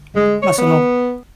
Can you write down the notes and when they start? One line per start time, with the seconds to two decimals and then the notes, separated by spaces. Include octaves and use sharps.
0.16 G#3
0.43 C#5
0.58 B3